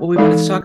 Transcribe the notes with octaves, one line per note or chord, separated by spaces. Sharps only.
E3 G#3 D#4 A4